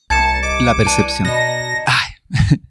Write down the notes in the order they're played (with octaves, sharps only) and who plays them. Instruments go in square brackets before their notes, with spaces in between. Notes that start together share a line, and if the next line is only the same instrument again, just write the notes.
[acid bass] C2 [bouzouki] A#3 [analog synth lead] A5 [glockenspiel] G#6 C#7 E7
[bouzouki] D#4 [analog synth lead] D6
[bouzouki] E3 D4 [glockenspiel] A5
[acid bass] B2 [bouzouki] D4 D#4 [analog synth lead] A#6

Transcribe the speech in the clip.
La percepción. Ay,